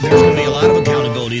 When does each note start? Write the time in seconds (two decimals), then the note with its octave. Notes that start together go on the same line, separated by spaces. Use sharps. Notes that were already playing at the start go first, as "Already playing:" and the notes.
0.03 A#4
0.11 F2 A4
0.37 D3
0.61 F2 A4
0.86 D3